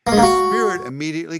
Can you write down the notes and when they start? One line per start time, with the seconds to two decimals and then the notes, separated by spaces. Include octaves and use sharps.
0.07 A#3
0.12 G#3
0.17 A#3
0.23 F#4